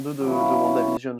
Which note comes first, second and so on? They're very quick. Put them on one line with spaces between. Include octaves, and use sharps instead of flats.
F#3 C#4 E3 A#3